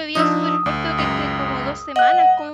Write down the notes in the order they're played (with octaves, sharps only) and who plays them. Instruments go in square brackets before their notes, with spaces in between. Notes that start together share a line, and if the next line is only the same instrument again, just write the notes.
[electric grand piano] F3 D4 D#4 [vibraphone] D#6 E6
[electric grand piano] D2
C#2 F#2
[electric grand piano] D#5 F#6 [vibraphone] F#5